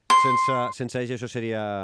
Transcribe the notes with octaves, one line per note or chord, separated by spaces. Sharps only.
C6